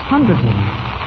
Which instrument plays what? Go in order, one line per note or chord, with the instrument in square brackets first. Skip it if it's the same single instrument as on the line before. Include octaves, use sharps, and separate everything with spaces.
[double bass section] C2 A#2